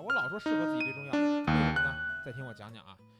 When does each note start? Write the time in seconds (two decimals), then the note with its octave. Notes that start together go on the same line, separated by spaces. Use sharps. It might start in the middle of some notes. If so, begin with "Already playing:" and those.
0.10 F6
0.46 D#4
0.81 D#7
1.13 D4
1.47 D#2
1.76 F#6